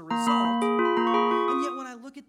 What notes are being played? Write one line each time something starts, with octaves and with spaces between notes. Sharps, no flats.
A#3 A#5
A#3 B5
A#3
G#4
F4
B5
A#3 A#5
C#6
G#4 B5
F4 C#6
D#6